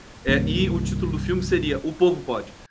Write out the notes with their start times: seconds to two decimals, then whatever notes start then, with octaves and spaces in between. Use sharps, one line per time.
0.28 C2 G2 D#3 A#3